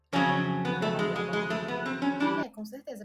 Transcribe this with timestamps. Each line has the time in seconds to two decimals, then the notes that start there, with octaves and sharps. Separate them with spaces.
0.13 F2 C#3 F#3 C#4
0.65 B3
0.82 A3
0.99 G#3
1.16 G#3
1.33 G#3
1.50 A3
1.68 B3
1.86 C4
2.02 C#4
2.20 E3 G3 D4